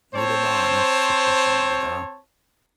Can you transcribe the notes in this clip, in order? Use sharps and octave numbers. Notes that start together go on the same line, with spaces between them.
C4 C5 C#5 A5